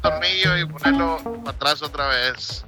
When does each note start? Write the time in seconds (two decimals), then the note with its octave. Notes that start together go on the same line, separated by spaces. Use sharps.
0.04 E2 D#5 G5
0.45 D#3
0.85 C#4 E5 G#5
1.26 A#3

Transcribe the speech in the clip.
tornillo y ponerlo para atrás otra vez.